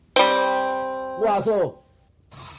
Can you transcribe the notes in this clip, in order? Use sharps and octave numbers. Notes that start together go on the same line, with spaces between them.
G3 C4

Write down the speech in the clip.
와서 다